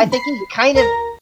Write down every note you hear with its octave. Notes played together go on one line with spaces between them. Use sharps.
B5 C7
D2 A#4 A#5 A#6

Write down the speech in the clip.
I think he kind of